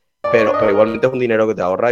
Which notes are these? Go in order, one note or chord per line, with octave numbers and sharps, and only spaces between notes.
D5
C#5
D4
D#5
A#4